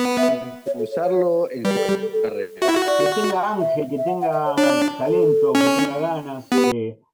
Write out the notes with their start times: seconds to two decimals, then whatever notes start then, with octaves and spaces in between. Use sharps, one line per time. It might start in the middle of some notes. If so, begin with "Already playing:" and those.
Already playing: B3
0.18 E5
0.66 C#5
0.79 A4
0.91 C#5
1.03 C#5
1.65 G3 B4
1.77 A4
1.89 G4
2.02 A4
2.13 A4
2.62 F#4 E5
2.69 E4
2.76 F#4
2.87 D5
3.60 E5
3.98 E5
4.08 F#5
4.21 F#5
4.33 E5
4.46 C#5
4.57 D4 C#5
5.06 A4
5.55 C#4
6.52 B3 G4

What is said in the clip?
impulsarlo en su carrera? Que tenga ángel, que tenga talento, que tenga ganas, eh,